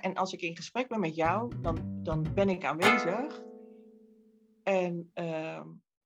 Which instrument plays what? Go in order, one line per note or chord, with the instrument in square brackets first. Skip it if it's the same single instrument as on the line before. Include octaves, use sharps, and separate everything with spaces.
[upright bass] A#2
B2
G#1 B3
G2
D#3
B1 A2
[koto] G#3 A3 B3 F4 G#4 A4